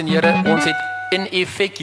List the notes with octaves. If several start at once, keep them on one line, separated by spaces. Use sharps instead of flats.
F#3
G3 G#5
F#3
G#3 F#5
D4